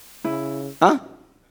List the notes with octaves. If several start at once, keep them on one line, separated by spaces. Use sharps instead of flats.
C#3 E4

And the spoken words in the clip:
¿Ah?